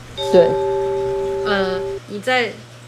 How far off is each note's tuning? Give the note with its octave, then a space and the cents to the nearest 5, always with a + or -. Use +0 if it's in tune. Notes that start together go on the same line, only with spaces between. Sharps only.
G4 +0 C#5 +0 A5 -25